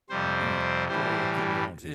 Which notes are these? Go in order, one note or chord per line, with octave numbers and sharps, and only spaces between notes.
F2 C3 G3 C5
A2 E3 G3 C5